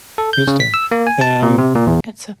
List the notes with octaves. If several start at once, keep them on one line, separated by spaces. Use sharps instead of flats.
A4
G6
C#3
B6
E6
A#3
G#5
A5
A#2
C3
A#2
E2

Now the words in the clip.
Just det. Ehm, etc.